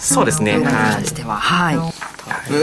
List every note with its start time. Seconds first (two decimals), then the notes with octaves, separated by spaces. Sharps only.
0.10 E3 C#4
0.30 D#3
0.50 D#3 B3
1.72 E3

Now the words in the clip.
そうですねに関してははい、はい。